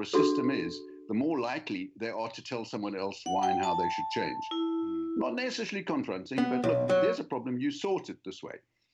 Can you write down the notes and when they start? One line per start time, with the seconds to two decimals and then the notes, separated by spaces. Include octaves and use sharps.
0.14 D4 F#4 G#4 A4
3.26 F#5
3.43 G5
3.63 A5
4.51 E4
6.38 B3
6.64 B1
6.89 F#3